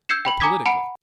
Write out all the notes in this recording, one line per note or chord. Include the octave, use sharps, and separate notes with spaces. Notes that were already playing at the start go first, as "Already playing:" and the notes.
E6 G6 G#6 C7 C#7 E7
G5 B5 F#7
G#5 A#5 D6 D#6 G#6 B6
F#5 A5 B5 C#7 D7